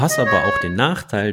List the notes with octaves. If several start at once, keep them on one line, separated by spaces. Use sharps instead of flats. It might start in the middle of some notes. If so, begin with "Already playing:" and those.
D#5
C#5
C#5